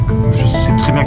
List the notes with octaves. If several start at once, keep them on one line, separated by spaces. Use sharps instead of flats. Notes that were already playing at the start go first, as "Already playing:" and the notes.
Already playing: E4
A3
D3
C4
E4 E5
A3
D3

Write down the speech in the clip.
que je sais très bien